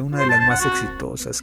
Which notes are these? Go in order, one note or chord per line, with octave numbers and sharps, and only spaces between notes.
C5
A5
A5
F#5
F#4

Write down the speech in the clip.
una de las más exitosas